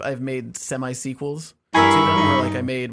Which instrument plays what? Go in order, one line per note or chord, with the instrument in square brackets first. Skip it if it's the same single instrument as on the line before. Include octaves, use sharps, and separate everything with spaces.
[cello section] G2 [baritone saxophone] E4 [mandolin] G#4 A#4 E5 [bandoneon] B5 C#6
[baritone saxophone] D#4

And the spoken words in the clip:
I've made semi sequels to them. Where like I made